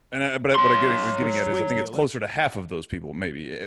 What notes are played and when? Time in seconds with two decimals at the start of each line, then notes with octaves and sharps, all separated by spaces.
0.55 F#3 C6